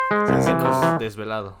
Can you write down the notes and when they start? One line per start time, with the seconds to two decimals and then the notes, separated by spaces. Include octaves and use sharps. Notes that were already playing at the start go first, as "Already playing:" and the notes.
Already playing: C5
0.11 G#3
0.28 C2
0.47 E3
0.65 C3
0.82 E3